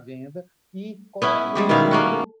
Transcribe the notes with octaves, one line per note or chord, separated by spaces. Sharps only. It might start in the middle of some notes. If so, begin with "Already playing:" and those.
B3 C#4 E4
G3 G#3 G4
B2 D#3 E4 F5
A#3 C#4 F#4